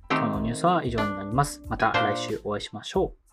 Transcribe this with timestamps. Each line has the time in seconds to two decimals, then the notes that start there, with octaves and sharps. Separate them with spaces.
0.10 D#3 A3 C4 G4
0.98 D4
1.79 G#5
1.94 A#2 D4 C5 F5